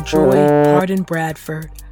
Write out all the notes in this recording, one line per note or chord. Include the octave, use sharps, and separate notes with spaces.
D#3
C3
D3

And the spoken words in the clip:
Joy Harden Bradford,